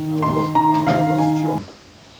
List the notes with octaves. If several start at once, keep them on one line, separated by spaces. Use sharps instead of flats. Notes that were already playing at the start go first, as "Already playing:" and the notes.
Already playing: D#3
D#4 C6
D#3 A#5
D#3 F5
D#4 G#5